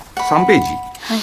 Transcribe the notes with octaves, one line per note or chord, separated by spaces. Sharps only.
F#5 B5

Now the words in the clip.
3ページ